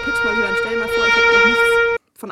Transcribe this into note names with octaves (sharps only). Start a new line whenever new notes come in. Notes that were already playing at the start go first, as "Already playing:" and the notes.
Already playing: A#4
A#4
A#4